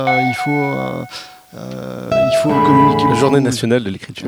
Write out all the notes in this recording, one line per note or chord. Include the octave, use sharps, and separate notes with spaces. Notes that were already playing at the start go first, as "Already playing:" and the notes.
F#5
E5
E2 A2 D3 G#3 B5